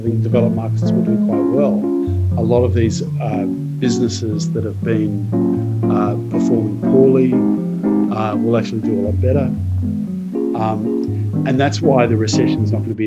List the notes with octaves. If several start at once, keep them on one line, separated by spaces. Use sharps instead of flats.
A2
F3 A3
A2
F3 A3
G#3
C#4 F4
G#3
C#4 F4
F#2
C#3 F3
F#2
C#3 F3
D3
F#3 A#3 C#4 F#4
D3
F#3 A#3 C#4 F#4
G2
E3 G3
G2
E3 G3
A2
F#3 A#3 C#4 F4
A2
F#3 A#3 C#4 F4
A#2
F#3 A#3 C#4 E4
A#2
F#3 A#3 C#4 E4
F3
G#3 C4 D#4 G4
F3
G#3 C4 D#4 G4
G3
A#3 D4
G3
A#3 D4
F#2
D#3 G#3 B3
F#2
D#3 G#3 B3
F#3
A#3 C#4 F4 G#4
F#3
A#3 C#4 F4 G#4
G#2
D#3 G3 B3 D4
G#2
D#3 G3 B3 D4
G#2
D#3 G3 C4 D#4
G#2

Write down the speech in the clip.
think developed markets will do quite well. A lot of these uh, businesses that have been uh, performing poorly will actually do a lot better. Um, and that's why the recession is not going to be